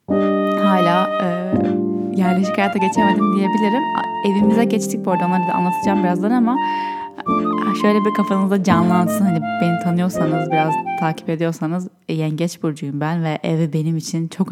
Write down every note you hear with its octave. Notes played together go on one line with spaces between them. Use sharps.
G3 D4 G4 D#5
A2 G3 D4 F4
F5
D#5
F5
A5
F3 A3 D4 A#5
D6
A#5
D#3 G3 C4 G4
A5
G3 D4 F4
A#5
F3 A3 D4 D6
D#6
C6
D6
C6
A2 A3 D#4 C6
F5
D#5
F5
F5
F3 C4 G4 D#5
F5
G5
A5
G5